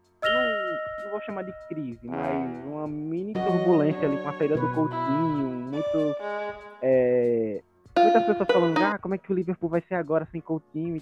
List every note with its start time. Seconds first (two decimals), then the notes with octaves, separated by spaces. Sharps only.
0.22 D#5 E6 F6 A#6 F7 G7
2.10 E2
3.35 F#3 F#4 D#5
3.92 D4 C#5
4.55 B2 B4
4.91 E4
5.73 D5
6.20 G#3
7.96 F4
8.49 B4
8.76 D#4